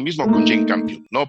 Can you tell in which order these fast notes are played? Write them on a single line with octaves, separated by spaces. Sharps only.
A3 A#3 D#4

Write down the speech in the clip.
mismo con Jane Campion, ¿no?